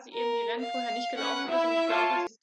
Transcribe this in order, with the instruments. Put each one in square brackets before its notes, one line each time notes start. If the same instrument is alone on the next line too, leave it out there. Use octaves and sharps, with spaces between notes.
[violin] A#4
F5
[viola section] C#4 B4 [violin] F#5
[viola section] E4 [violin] E5
[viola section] F4 C#5 A5